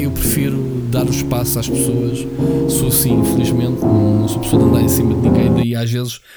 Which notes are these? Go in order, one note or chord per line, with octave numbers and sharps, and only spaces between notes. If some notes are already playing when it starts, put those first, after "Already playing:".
Already playing: F1 F2 C3 E3
A#2 F3 G#3
C#2 C#3 F3
C3 F3 A#3 C#4
C#2 C3 E3 A#3
F2 E3 G#3 C4 F4
A#1 G#2 F3 C4 E4
F1 E2 C#3 F3 G#3
E1 E2 C3 G3 C4